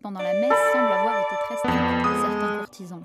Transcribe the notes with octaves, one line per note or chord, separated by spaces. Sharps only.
D5
A4 B5
F2 B3
G#3 D#6